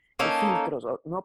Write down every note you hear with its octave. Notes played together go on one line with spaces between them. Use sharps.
A#3 C#4 D#4 A4